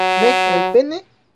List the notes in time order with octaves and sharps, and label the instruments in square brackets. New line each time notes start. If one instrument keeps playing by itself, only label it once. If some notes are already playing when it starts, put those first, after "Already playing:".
Already playing: [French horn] F#3